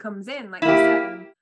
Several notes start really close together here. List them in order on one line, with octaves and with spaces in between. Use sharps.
E4 A#3 G4